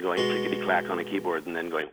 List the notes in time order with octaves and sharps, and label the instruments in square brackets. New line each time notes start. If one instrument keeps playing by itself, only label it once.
[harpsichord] B2 G#3